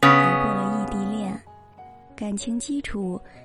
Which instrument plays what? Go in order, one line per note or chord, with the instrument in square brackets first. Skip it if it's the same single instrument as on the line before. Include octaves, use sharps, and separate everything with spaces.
[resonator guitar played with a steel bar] C#3 B3 C#4